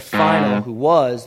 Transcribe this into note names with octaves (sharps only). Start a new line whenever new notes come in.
G#2